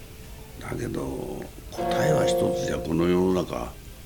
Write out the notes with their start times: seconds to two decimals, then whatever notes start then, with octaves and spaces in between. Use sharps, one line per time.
1.77 F3 F#3 A#3